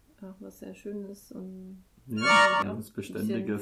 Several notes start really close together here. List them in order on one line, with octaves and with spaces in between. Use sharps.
F6 C#6 D5 A#5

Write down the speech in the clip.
auch was sehr Schönes und ja, ja wo ich auch was Beständiges.